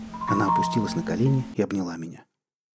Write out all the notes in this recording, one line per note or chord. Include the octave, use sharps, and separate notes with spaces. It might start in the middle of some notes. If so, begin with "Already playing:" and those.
Already playing: A3
F3
B5
C6
F3 B5 C#6
F3 A#5 C6
F3
A3
A3
C4